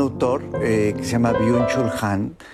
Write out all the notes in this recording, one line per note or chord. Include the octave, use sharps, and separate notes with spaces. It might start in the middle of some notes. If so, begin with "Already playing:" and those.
Already playing: G1
F3
E1 C5
C3
B4
F2 C5
D5
E5
B3